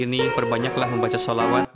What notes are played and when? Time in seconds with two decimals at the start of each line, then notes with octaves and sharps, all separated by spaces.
0.19 A#4 C5
0.59 E2 F#3
0.81 F#4
1.40 F#3 C#4 F#4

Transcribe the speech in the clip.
ini perbanyaklah membaca salawat